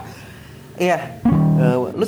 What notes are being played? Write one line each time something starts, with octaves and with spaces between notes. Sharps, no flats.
D#3 G3 A#3 C#4